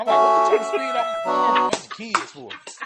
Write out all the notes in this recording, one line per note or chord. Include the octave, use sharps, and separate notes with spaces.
A3 C#4 F#4 E5
F#3 B3 D4 F#4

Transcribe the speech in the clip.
I'm like, what you trying to speed off on a bunch of kids for?